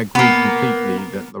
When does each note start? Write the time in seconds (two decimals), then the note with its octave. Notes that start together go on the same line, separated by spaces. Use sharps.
0.15 A#3 B3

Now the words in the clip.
agree completely that the